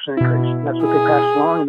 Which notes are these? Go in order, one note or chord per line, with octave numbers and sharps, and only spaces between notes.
B2 E4
G#4